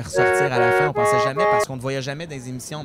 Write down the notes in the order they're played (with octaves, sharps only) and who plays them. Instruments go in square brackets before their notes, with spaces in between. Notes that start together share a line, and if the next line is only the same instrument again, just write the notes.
[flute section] F#4 A#4 C#5
F#4 A#4 C#5
G#4 D#5 G#5 C#6
G#4 D#5 G#5 C#6